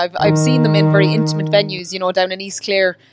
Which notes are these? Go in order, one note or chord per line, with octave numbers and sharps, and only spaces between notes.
D#3